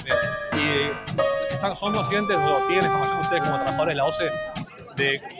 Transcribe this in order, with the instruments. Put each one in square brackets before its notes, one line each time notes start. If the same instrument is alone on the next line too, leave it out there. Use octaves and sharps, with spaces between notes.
[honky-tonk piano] D5 D#5 G#6
G1
C#5 D#5
[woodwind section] G2 C#3 E3 [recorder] D6
[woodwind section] G4 [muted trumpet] G5
[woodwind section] C#4
D#5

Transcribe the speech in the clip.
¿Y eh, están, son conscientes o tienen información ustedes como trabajadores de la OCE de